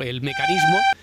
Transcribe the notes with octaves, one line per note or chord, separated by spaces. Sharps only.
G5